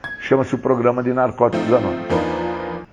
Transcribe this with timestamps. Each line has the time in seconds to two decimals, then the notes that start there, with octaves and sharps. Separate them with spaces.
0.04 G#6
1.53 F3 A3 C4 D#4
2.10 E2 F3 A#3 D4 D#4 B4